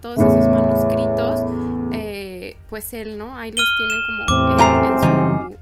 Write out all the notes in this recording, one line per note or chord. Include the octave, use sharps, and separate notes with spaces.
E2 A2 C#3 C#5 E5
F6 D#7 G7
E7
A1 E2 A2 C3 C4 D6
F#2 A3 G#5 A#5 C7
F#2 C#3 E3 G3 D#4